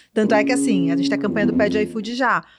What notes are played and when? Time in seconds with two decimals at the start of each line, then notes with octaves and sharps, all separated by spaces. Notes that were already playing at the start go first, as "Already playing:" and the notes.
0.23 A#2
0.27 C#3
1.26 F2
1.30 E2
1.42 E2
1.51 F2
1.65 F2